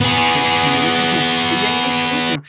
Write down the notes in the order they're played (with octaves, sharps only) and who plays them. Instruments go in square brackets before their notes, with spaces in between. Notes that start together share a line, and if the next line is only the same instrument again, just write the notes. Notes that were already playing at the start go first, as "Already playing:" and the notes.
[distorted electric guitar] B3 G#4